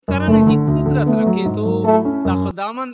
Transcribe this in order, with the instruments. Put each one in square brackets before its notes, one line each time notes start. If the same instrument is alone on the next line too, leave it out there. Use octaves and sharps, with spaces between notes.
[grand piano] F#2
[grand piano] F#1 [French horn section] A3
[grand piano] D3
D2
D3
[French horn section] A3 [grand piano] B3
[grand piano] F#3
G#2
F#3
[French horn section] A3 [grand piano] E4
[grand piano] C#4
F#2